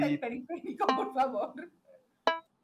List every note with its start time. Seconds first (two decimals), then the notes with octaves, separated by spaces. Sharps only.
0.89 C4
2.27 E4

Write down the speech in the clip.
del periférico, por favor.